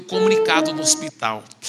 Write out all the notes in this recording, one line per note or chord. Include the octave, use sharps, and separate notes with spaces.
A4
D#4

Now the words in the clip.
comunicado do hospital.